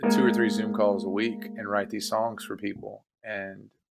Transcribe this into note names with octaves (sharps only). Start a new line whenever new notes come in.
G#3 A#3 D#4 G4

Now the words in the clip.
two or three Zoom calls a week and write these songs for people and